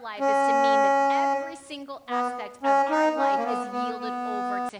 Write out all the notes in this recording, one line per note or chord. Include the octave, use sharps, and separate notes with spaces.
C#4
B3
C#4
D#4
C#4
A#3
B3
B3
B3